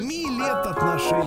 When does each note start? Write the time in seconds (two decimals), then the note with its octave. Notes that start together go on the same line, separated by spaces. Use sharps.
0.24 C#6
0.39 C#4 F#5 E6
0.76 F4 G#4 C6
1.03 B3 D#4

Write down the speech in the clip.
семи лет отношений.